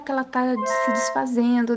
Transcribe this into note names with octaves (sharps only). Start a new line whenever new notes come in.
C5 E5 A#5 C6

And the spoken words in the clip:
que ela está se desfazendo